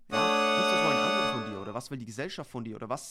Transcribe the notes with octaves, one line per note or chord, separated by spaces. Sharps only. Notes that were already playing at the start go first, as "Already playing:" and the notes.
A3 D4 C#5 F#5 D#6